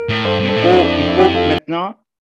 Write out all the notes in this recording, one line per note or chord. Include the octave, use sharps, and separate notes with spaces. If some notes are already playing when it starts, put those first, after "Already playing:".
Already playing: A#4
A2
G2 A4 C5
G2
A4 C5
A2
D4
F2 E4
D4
D4
E4
E4 G4
F4 A4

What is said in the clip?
Il faut, il faut maintenant